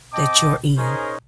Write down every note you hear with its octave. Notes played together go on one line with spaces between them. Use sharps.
C4 D#5 G5 A5 D6
C#4 D#4 G#4 A#4 C5 C#5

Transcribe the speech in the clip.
that you're in.